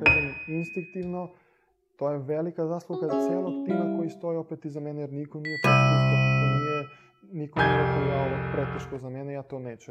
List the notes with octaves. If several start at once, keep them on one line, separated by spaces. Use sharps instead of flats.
D#7
F#4
C#4 G#4 C#5 E5
C#4
G3 E4 F5
B6
C2 E6 D#7
C2 F2 G4 G#5 G6 G#6